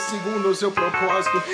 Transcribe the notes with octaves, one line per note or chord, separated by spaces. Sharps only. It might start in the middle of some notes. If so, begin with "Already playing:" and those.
Already playing: A4 C#5
G#4 C5
F#4 A4
C5 D#5
C5 D#5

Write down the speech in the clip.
segundo o seu propósito.